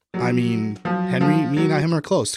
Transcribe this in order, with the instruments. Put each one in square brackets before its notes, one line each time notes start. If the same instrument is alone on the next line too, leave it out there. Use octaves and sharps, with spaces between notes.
[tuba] F3 [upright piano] F#3
[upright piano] F3 [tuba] F#3
[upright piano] F3
F#3